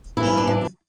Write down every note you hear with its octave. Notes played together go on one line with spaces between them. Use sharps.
G2 E3 E4
C#4
D4
E3 D4